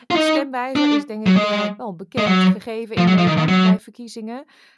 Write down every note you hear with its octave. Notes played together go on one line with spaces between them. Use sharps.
F4
D#4
D4
F#3
G#3
G#3
F#3
F3
F#3
F3
D#3
D#3
F#3